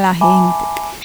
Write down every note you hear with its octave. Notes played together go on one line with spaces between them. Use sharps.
E5 G#5 A5 B5 D6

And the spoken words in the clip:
la gente.